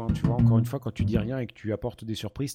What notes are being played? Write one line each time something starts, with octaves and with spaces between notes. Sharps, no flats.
D#3
C3
A#2
G2
F#2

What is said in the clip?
Hein. Tu vois, encore une fois, quand tu dis rien et que tu apportes des surprises,